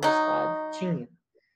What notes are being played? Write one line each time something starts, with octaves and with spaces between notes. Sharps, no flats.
F#3 D#4